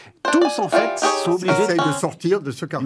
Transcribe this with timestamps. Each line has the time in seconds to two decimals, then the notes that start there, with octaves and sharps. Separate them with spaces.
0.25 D4 C5
0.41 D5 G#5
0.72 E3 F4 G4 D5
1.02 D#4 G4 G#4 C#5
1.48 F#3 A#4
1.79 C4 C#4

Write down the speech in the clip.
tous, en fait, sont obligés de sortir de ce carcan.